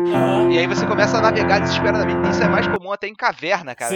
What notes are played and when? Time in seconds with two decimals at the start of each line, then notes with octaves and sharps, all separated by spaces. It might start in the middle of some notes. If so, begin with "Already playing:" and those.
Already playing: F3
0.14 C3
0.36 F3
0.56 F3
0.77 G1
0.98 C3
1.18 F2
1.40 F2
1.61 C3
1.81 F2
2.02 F3
2.23 G1
2.44 G1